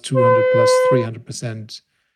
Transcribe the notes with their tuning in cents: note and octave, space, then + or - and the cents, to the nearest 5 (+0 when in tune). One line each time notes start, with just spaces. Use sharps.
C5 -45